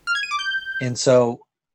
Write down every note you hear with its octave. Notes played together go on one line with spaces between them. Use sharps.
F6
G#6
D#7
D6
G6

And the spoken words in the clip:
And so